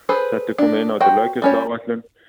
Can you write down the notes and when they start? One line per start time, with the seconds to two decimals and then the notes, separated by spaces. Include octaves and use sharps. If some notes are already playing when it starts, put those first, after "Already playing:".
0.09 G#4 A4 B4 C5
0.58 D4
1.00 F#4 C5 G5
1.42 G3 C#4 C#5